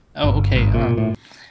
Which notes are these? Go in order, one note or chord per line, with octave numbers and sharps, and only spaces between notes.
G1
G#1
A#2
A2